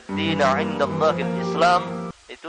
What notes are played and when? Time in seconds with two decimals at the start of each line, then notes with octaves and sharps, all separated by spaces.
0.09 G2
0.25 E3
0.41 G2
0.57 A#3
0.74 G2
0.89 E3
1.06 F3
1.22 A#3
1.38 G4
1.54 E4
1.70 F3
1.87 A#3